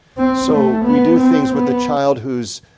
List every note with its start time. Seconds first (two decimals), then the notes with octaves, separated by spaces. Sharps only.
0.18 C4
0.52 A3
0.85 B3
1.19 C4
1.54 B3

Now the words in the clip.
So we do things with a child who's,